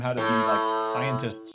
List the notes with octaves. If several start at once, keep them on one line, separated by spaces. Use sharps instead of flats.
A2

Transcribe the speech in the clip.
how to be like scientists